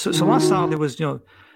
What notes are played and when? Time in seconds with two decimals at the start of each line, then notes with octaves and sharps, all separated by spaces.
0.10 D#3 F4
0.26 F#4
0.36 F4
0.41 F#4
0.57 F#4